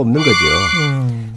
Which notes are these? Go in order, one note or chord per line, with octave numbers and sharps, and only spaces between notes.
C#6 D6 F#6 C7